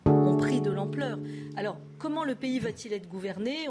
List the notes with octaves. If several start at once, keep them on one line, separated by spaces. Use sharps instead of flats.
D3 A3 D4 F#4 G#4 A4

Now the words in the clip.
ont pris de l'ampleur. Alors, comment le pays va-t-il être gouverné?